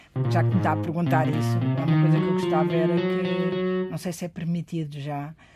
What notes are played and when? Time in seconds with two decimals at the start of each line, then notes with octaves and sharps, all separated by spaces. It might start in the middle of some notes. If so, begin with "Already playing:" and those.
0.16 C3
0.25 A#2
0.52 G#2
1.06 C3
1.25 C3
1.33 A#2
1.61 C3
1.78 C#3
1.88 D#3
2.16 F#3
2.43 F3
2.70 F3
2.97 F#3
3.25 F#3
3.52 F#3